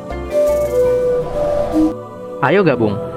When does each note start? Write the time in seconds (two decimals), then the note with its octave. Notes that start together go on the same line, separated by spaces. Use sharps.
0.32 D5
0.72 B4
1.33 D5
1.73 D#4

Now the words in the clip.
Ayo gabung